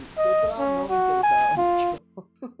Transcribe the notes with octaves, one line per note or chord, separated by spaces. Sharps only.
D#5
C#4
F#4
G#5
F4